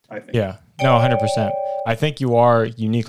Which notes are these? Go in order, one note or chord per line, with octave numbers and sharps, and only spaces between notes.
C#5 D5 G5